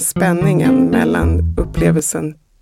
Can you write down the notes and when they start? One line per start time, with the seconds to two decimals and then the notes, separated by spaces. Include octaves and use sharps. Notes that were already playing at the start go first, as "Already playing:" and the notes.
0.16 F3
0.41 D#3
0.65 C4
0.93 A#3
1.22 E2
1.58 G#1
1.77 E3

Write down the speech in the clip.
spänningen mellan upplevelsen